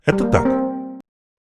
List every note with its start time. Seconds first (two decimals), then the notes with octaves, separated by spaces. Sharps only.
0.12 G3
0.23 A#3
0.34 A#4
0.45 C4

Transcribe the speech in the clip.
Это так.